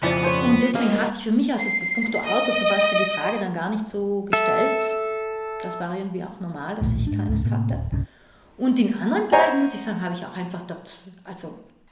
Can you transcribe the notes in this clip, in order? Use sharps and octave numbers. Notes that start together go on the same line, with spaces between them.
F2 C#3 E3 F3 B3 D5
G#4 C5 C#5
G3 A#3 D#5 F5
C7
D#5
A4 E5
A#1 D#2 A2
G#2 D4
C#2 G#2 C#3
A2 C3 A#3
D1
B1 G2 C#3
C5 C#5 D#5 F#5 G#5 A#5